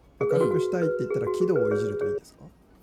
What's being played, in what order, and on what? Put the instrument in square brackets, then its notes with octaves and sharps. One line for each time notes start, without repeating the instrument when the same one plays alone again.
[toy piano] G#4
B4
F#4
F#4
B4
G#4
F#4
G#4
B4
G#4 C#5
G#4 C#5